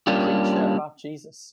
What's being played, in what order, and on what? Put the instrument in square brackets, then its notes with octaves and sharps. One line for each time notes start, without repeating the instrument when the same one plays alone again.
[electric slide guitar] G3 A#3 C#4 D4 F4 G4